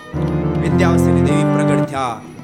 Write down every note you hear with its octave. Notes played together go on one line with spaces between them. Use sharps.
D#2 D3 F3
F2 C3 F3
D3 G3 D4